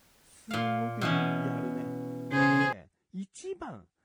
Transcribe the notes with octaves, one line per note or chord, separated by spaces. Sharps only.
A#2 F5
B2 E3 C#4
C#3 G#4 C5